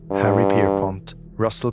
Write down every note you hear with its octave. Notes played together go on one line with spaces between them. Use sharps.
G2